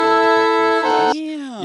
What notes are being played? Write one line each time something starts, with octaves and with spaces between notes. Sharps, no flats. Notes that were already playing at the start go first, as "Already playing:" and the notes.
Already playing: E4 A4 E5
D#4 A4 C5 F#5